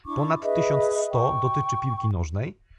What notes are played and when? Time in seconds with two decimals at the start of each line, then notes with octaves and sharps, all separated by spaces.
0.05 D4 E4 C#6 D6
0.42 G#4 B4 D#5 E5
1.12 G5 C#6